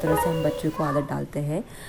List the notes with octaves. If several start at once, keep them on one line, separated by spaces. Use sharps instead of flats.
B4
G#4
A#5
B4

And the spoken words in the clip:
तरह से हम बच्चे को आदत डालते हैं।